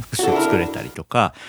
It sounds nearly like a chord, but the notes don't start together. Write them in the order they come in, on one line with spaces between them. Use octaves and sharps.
F#4 A4 D4 E4 A#4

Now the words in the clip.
複数作れたりとか、